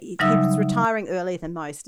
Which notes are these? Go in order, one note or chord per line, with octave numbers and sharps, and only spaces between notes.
C#3 F#3 G3 D#4 E5 E6